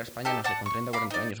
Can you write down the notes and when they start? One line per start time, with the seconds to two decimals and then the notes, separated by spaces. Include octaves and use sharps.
0.25 D#4 G4 A4
0.44 D5 F#5 A5
0.66 C#6
0.93 F5 A#5 B5 D6
1.10 D#4 D5